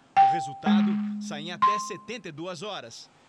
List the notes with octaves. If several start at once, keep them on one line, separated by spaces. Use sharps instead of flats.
G5
G#3
C6